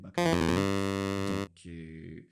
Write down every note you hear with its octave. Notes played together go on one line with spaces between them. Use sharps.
F3
E3
F2
E2
F2
G2